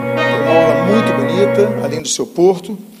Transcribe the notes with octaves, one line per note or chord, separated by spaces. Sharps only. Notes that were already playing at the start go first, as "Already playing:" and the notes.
Already playing: B2 A#3 C#4
D#4 D#5
E4 E5
D#4 D#5
C#4 C#5